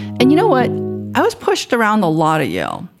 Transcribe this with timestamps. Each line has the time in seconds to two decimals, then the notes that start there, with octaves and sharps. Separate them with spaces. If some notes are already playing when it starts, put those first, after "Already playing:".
Already playing: G#2
0.20 D#3 F#4
0.59 G#2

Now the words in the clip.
And you know what? I was pushed around a lot at Yale.